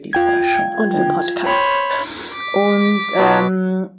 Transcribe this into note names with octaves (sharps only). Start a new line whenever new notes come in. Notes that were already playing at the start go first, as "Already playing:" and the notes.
F4 G5 G#6
C5 C#5 B5
D6 B6
B2 D#4 F4 A5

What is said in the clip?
die Forschung. Und für und, Podcasts. Und ähm,